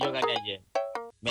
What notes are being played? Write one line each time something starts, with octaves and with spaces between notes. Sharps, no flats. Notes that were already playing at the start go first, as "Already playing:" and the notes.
E4 D5 G5
G#4 A#4
G#5
C#5 E5 G5
A#3